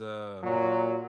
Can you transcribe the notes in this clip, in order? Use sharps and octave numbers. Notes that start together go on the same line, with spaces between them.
A#2 F#3